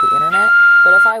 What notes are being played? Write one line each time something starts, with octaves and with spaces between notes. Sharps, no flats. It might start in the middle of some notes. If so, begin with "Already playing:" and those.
Already playing: E6
F6